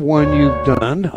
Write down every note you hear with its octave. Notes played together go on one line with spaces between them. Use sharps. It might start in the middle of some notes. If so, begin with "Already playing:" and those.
D2 A#2 C#5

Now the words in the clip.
one you've done